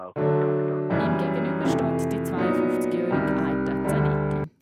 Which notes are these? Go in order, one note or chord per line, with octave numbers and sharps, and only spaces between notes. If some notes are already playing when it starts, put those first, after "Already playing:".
D3 F#3 A3 D4
F#2 C#3 E3 G3
F2 C3 E3 A3
A#2 F#3 B3 D#4
C2 C3 D#3 G3
D2 D3 G3